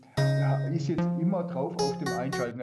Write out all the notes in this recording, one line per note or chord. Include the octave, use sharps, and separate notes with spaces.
C#3 D#4
F3
G#4
F#4
F#4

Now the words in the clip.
Ist jetzt immer drauf auf dem Einschalten.